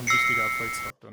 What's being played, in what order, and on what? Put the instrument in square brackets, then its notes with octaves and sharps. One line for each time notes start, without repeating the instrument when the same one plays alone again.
[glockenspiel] E6 A#6 C7 C#7